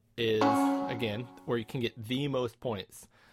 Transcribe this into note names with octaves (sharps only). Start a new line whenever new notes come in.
F#3 C#4 C#5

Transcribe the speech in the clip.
is again where you can get the most points.